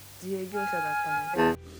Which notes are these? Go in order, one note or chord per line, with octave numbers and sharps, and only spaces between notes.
G#5 F6
E2 A5